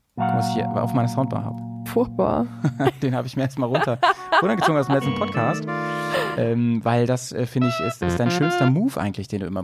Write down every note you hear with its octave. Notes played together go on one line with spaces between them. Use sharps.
A#2 F#3 F5 F#5
F#4
G2 A#3 B3 C#6
D#3 A3 D5 E6
F4 D5
E5
F2
F3
F4